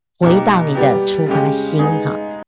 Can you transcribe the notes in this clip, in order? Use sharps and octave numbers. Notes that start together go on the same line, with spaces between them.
B2 A#3 D#4 G4
G3 B3 G4
C#3 G#3 C#4 G4
G#3 B3 D#4 G#4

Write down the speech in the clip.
回到你的出发心哈。